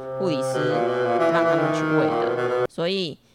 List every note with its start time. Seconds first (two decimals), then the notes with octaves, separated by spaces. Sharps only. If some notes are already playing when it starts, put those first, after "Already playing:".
Already playing: C3
0.53 B2
0.71 A#2
0.88 B2
1.05 A#2
1.19 E3
1.31 E3
1.44 E3
1.58 D#3
2.09 A#2
2.22 B2
2.36 B2
2.49 B2